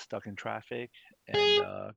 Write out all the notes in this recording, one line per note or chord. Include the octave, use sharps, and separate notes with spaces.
G#4